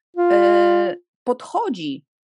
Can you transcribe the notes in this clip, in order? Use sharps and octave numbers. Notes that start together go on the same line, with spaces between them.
F4